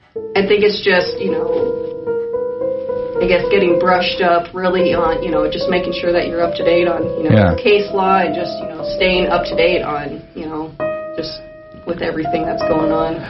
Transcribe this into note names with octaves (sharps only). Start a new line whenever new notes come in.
A4
A#4
B4
A#4
B4
A#4
B4
A#4
A#4
B4
C5
B4
A#4
B4
C5
C5
B4
C5
C#5
D#5
D5
C#5
C5
B4
B4
C5
B4
D#5
E5
F5
E5
D#5
E5
D#5
D5
C#5
D5
D#5
D5
E5
D#5
F5
E5
D#5
D5
E5